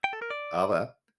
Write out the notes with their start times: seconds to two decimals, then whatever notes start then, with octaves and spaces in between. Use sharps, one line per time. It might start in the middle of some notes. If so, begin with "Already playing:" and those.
0.04 G5
0.13 A4
0.22 A#4
0.30 D5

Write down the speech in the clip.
Aber